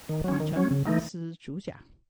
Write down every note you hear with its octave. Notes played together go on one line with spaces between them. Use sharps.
D#3
F#3 C#4
D#3
F#3 C#4
C#3
E3 A3 D#4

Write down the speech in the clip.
法成法师主讲，